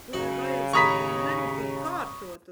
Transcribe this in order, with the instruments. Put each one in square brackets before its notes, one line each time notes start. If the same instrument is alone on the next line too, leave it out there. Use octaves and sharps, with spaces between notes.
[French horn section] C#3 [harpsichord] F#3 D#4 F#4
[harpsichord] D#2 A2 [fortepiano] C#5 A#5 B5 [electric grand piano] C#6 D#6 B6